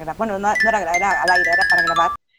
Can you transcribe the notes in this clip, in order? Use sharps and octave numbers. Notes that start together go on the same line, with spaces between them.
B6
A6
C7
A6
G#6
A6
B6
A6
G#6
A6
G#6
E6
D6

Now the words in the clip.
grabar. Bueno, no, no era, era al aire, era para grabar.